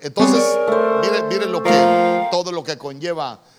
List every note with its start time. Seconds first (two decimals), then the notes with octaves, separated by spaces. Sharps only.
0.19 G3 B3 C4 G#4 C#5
0.35 A#4 D5
0.67 A3 C5
1.65 F3 A3 A#4 F5 G5 A#5